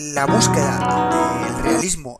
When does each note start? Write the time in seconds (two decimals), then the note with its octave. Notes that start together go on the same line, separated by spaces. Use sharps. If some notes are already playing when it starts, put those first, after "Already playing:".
0.17 C#4
0.28 E2 B2 F#3 D#4
0.62 C#4
0.81 B3
0.88 C#4
0.97 D#4
1.11 E4
1.19 D#4
1.43 C#4
1.66 A#3 D#4 E4